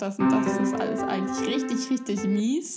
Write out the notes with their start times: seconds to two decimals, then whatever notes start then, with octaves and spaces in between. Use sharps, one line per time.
0.20 C3 C4
0.46 G3
0.59 C4
0.73 A3
0.98 G4
1.27 G4
1.37 A4
2.17 A4